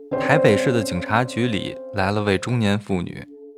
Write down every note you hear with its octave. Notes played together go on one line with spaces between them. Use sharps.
C4 C#4 C5 D5